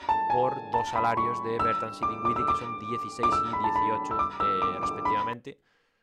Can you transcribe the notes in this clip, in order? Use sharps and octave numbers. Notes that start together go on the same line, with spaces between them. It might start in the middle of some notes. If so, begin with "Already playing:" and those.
A5
G#5
A5
B5
C#6
E6
D6
D6
E6
D6
D6
E6
B5
A5
B5
E6
D6
E6
D6
D6
B5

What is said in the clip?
por dos salarios de Bertans y Dinwiddie, que son 16 y 18 eh, respectivamente.